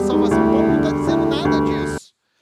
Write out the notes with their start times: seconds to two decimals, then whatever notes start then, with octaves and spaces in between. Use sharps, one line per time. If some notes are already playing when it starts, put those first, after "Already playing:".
Already playing: E1 G3
0.12 G#2
0.31 D2 A2
0.69 D3
1.07 D2 A2
1.45 D2 G2